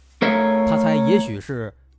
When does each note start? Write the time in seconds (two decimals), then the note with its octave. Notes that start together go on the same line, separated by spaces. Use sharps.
0.22 A3 A#4 C#5 E5 F5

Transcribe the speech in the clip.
他猜也许是